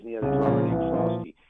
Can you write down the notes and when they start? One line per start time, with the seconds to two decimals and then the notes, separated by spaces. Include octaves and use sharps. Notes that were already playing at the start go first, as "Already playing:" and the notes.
0.22 C2 C#3
0.46 A#2 F3 A#3
0.69 C2 E3
0.93 A#2 F3 A#3